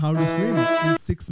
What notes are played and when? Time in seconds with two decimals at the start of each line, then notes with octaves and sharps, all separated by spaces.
0.15 E3
0.54 E4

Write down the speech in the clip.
how to swim in six